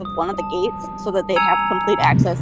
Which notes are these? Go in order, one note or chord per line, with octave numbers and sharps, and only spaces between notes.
D#6
A5
G#5 A#5 E6 G#6 C#7 F7